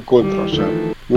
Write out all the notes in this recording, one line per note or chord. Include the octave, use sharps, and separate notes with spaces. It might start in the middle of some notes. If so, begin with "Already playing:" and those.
D#3 G3
E3
D#3 F3 A3
F3
E3